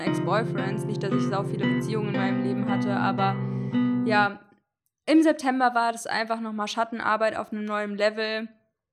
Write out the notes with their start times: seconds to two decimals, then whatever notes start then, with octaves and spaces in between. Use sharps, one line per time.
0.07 D2 C3 F3 D#4
0.58 D2 C3 F3 C4
1.11 D2 C3 F3 B3
1.63 D2 C3 F3 B3
2.14 C2 B2 B3 C4
2.67 C2 B2 B3
3.18 C2 B2 B3
3.71 C2 B2 B3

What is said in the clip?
Ex-Boyfriends. Nicht, dass ich so viele Beziehungen in meinem Leben hatte, aber ja, im September war das einfach nochmal Schattenarbeit auf einem neuen Level.